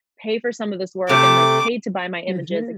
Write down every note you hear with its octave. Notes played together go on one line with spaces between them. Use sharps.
C3 A3 D6